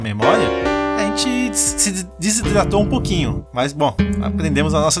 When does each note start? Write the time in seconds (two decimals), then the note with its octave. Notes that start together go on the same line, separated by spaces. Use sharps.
0.22 C#4 F4 F#4 A#4 C5 D5
0.65 D4 G4
2.43 F#1 C2 D3 F3
3.99 E2 G3 G#3